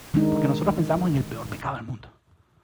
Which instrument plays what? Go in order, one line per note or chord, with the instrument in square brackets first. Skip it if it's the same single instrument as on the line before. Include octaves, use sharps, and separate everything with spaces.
[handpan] D#3 G#3 D4 D#4